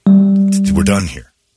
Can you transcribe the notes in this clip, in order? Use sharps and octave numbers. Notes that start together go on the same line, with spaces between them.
G3